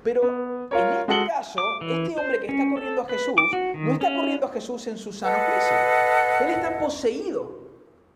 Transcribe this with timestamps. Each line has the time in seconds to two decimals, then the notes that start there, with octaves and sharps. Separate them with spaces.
0.22 B3
0.71 F4 A#4 C#5
1.08 G#3 F#4 A4 C#7 F#7 G7
1.58 D6
1.81 E3
2.18 C5
2.49 C#4
2.77 A4
3.09 B4
3.38 D6
3.53 F#4
3.74 D#3
4.01 C#4
5.22 A4 B4 D#5 F#5